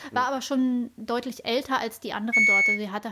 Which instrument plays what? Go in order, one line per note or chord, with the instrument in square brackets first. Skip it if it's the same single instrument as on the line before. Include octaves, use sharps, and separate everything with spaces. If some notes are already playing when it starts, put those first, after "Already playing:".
[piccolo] C#7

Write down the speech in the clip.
war mhm. aber schon deutlich älter als die anderen dort. Also sie hatte